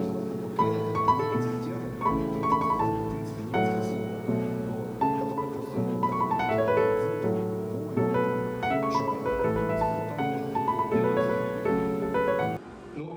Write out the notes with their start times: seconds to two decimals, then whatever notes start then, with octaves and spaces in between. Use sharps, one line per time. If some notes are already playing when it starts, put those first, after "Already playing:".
Already playing: C#3 F#3 A3
0.58 A2 E3 A3 B5
0.95 C#6
1.08 B5
1.19 A4
1.32 B2 A3 A4
2.01 C#6
2.05 C#3 E3 A3 B5
2.43 C#6
2.52 B5
2.61 C#6
2.70 B5
2.79 A2 E3 A3 A5
3.53 A2 F#3 A3 F#5
4.28 B2 F#3 A3
5.01 C#3 A3 A5
5.38 B5
5.75 B2 F#3 A3
6.03 B5
6.12 C#6
6.20 B5
6.31 A5
6.39 F#5
6.49 A2 A3 E5
6.58 C#5
6.68 B4
6.77 A4
7.23 A2 F#3 A3
7.96 B2 F#3 A3 A4
8.14 B4
8.63 F#5
8.70 C#3 A3 E5
8.83 C#6
8.95 B5
9.08 B5
9.26 B4
9.39 B4
9.44 A2 E3 A3 A4
9.56 B4
9.69 E5
9.81 A5
10.18 C#3 A3 F#5
10.55 A5
10.68 B5
10.79 B5
10.92 B2 F#3 A3 A4
11.04 B4
11.17 C#5
11.29 B4
11.65 C#3 F#3 A3 A4
12.02 A4
12.14 B4
12.28 C#5
12.39 A2 E3 F#5